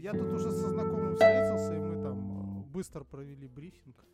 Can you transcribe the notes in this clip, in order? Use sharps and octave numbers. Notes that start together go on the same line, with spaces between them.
E2 G2 F#3 A4
G2 E5